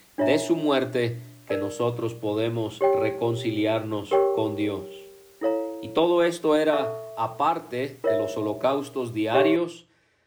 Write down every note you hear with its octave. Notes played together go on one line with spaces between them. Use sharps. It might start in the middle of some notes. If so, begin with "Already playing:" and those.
D4 F4 C#5 E5 A#5
A#4 D5 A5
G4 C#5 G5
G4 A#4 C#5 G5 C#6
E4 A4 C#5 F5 A#5
A4 E5 A5 C#6
F4 A#4 C#5 E5
G4 C#5 E5 A5 C#6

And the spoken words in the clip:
de su muerte, que nosotros podemos reconciliarnos con Dios. Y todo esto era aparte de los holocaustos diarios